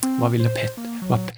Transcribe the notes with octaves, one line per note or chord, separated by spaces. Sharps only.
C4
C5
A#3
F#3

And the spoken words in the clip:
Hva ville Pet, hva,